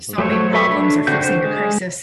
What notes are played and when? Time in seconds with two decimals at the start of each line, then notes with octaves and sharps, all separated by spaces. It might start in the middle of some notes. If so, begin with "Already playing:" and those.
0.18 F#3 A3 C5 C#5
0.53 A4 B4 E5 C#6
0.70 D4
1.07 D3 C4 F#4 G6
1.24 C5
1.44 G#3